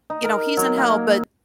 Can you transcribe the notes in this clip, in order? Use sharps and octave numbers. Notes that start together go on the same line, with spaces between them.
D#4
A#4
F#3
A#3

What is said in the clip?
you know he's in hell, but